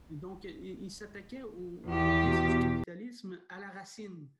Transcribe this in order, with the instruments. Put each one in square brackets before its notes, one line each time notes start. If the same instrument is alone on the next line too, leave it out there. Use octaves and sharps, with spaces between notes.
[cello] E2 G4
[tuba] B2